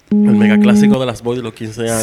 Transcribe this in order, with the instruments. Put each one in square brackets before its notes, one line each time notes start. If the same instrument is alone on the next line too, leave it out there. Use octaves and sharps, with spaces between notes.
[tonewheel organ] G#3